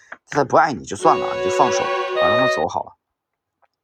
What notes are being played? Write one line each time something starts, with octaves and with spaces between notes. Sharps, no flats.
F#4 B4 C#5
G5
D#5